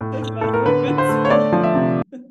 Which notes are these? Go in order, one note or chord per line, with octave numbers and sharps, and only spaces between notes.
A2
A2
A2 A4
A#4
D3 B4
D3
C5
A3
C#5
A3 D5
F3
E5
C3